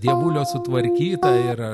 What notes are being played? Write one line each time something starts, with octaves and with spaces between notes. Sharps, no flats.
F4
F#4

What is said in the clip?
dievulio sutvarkyta ir,